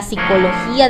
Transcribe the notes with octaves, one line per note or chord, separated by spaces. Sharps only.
F3 A3 D4 A#4 C#5